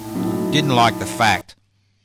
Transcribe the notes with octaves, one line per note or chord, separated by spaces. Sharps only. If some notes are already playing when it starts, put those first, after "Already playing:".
Already playing: B1 A2
B1 A2 F#3